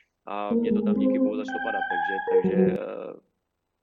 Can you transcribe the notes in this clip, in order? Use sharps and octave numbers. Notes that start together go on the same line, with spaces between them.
A#3
G#3
C4
G5
G#5
A#4
F#3